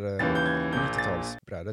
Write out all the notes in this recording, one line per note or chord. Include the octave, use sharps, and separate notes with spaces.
D#2 C#3 E3 A6
G6
G#6
A#1 A#2 G6
A6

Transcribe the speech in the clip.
eh, 90-talsbrädor.